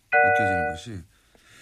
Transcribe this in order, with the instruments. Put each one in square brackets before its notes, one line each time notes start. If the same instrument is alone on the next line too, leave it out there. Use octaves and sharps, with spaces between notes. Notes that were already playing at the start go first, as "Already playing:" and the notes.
[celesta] A#4 D5 F#5 F#6 B6 D#7